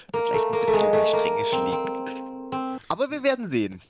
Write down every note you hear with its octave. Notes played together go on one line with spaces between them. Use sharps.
A#3
A3
A#3
A3
G#3
A3
A#3
C4
C4
C4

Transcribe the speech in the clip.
vielleicht ein bisschen über die Stränge schlägt. Aber wir werden sehen.